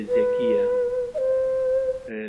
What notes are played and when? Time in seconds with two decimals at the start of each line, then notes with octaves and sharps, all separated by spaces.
0.08 B4
1.14 D#5
1.18 C5